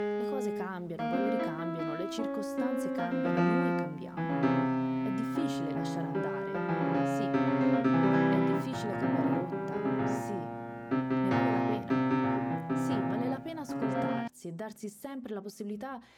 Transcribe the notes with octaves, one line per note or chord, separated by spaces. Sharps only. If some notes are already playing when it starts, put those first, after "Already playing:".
Already playing: G#3
A#3
C4
C4
E4
E4
E4
C#4
C4
A#3
C4
F3
F3
E3
C#3
C3
C#3
E3
G3
F3
E3
C#3
C#3
C3
C#3
C4
A#3
C3
E3
G3
E3
E3
C3
A#2
A#2
C3
C#3
C#3
E3
G3
G#3
C3
A#2
C3
C3
A#2
C3
C3
A#2
C3
E3
C3
A#2
C#3
C3
C4
A#3
A#3